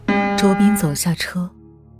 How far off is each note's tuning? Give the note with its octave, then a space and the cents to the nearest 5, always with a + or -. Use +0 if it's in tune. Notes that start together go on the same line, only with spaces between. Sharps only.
G3 +40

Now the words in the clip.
周斌走下车，